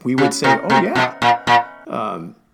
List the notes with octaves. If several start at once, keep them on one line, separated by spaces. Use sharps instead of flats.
C#3
C3
C3
B2
A#2
A#2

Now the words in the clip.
We would say, oh yeah, um,